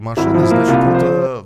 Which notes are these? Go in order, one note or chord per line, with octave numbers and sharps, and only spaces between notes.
G#1 E4
F3
E4
A#3
C2 F4
F3
C5